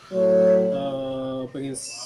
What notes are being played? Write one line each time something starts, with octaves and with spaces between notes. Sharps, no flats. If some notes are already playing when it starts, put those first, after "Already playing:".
A2 F#3 A3 C#5